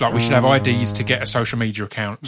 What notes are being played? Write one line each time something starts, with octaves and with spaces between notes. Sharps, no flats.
A#2
G#2